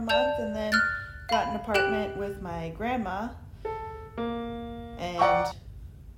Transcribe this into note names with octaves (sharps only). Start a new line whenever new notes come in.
D5 A5 G6 F7
F6 F#6 A6
F5 B5
G4 A4 G5 F#6 E7
A4
A#3
D5 F#5 G5 A#5 C#6 E6